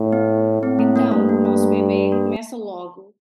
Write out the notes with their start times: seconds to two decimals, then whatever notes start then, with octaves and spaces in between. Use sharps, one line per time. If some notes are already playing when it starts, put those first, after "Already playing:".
Already playing: A2
0.13 B3
0.62 A2 C4
0.79 A3
0.96 A#3
1.12 G2 A3
1.29 A#3
1.45 A3
1.62 A3
2.12 A#3